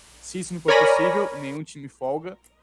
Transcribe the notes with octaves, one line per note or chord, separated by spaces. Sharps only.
A#4 C#5 D5 G#5 B5 A#6